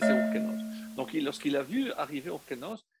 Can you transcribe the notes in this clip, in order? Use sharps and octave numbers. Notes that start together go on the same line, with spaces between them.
A3 C#5 D#5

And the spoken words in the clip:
c'est Urkenos. Donc lorsqu'il a vu arriver Urkenos,